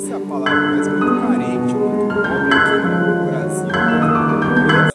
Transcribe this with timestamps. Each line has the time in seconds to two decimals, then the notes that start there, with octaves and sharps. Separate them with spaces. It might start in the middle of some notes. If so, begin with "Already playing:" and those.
Already playing: D3 G3
0.10 G3
0.28 D3
0.46 D3 F#6
0.65 D3
0.83 G3
1.01 B3 D#6
1.20 B3
1.37 B2
1.55 B2
1.74 G#3
1.92 G#3
2.10 G#3 F6
2.24 G6
2.29 C#3
2.37 G6
2.47 C#3 F#6
2.65 G#3
2.83 F3
3.01 G#3
3.19 D#3
3.38 F#3
3.57 F#3
3.69 G6
3.74 A#3 F#6
3.88 E6
3.92 D#3
4.02 D#6
4.10 D#3 D6
4.29 G3 D6
4.42 G6
4.47 B3
4.57 G6
4.66 D#3 F#6